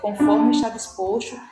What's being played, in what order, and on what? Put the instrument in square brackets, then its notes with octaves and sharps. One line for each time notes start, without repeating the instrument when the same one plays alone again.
[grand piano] D4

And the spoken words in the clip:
Conforme está disposto